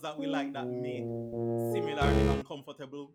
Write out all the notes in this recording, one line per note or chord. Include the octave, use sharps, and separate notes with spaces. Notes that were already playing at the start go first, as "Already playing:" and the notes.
C#4
B2
A#2
A#2
G#4
C#2 A2